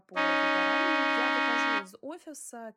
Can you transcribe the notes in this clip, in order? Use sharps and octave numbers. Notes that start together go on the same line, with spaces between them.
C#4 D#4